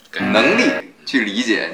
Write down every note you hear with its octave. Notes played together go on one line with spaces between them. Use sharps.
G2 B2
A#4 C#5 D#5 G#5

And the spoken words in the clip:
能力去理解。